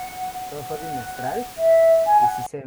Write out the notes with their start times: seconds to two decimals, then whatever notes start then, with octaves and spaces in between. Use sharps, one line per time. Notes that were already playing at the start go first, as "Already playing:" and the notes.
Already playing: F#5
0.61 F#5
1.58 E5
2.06 G#5
2.22 F#5